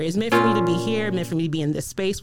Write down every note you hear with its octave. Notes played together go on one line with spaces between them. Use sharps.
A#2 C#4 F4